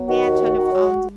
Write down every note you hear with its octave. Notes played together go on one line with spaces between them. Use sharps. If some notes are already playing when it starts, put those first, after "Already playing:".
Already playing: F#3
D#3 F#4
D#2
D#3
D#3
F#3